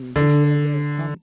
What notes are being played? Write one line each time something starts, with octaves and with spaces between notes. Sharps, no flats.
D3